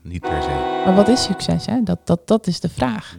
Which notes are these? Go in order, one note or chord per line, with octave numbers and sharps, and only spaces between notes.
D#3 C4 E4 F#4 B4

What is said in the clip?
Niet per se. Maar wat is succes? Hè? Dat, dat, dat is de vraag.